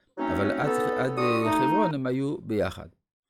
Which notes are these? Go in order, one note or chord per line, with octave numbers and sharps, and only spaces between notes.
F#2 F#3 A3 C4 C#4 D#4
B3 A4
G3 D4 F4 F#4 C#6 D#6
A3 D#4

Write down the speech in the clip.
אבל עד, עד אה, חברון הם היו ביחד.